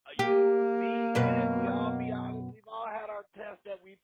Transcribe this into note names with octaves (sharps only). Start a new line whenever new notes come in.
A#3 G4
F#2 B2 B4